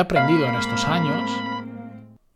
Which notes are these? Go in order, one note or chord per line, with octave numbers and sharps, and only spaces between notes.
A2 G#3 A#3 C4 F5 B5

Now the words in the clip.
aprendido en estos años,